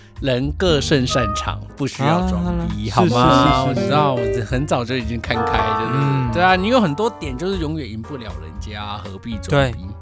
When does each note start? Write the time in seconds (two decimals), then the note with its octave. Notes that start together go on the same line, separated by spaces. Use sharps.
0.66 G1 D2 A#3
1.10 D#5
3.11 B3
3.29 C#4
3.46 F5
3.76 G3
4.17 G4
5.34 A#3 B3 A4
5.58 A3 E5 D6